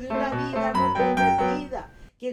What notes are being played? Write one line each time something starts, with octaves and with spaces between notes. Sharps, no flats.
A3 C4
B2
A3 C4
F#2 B5
F#3 B3 G5
F#2 G5
F#3 B3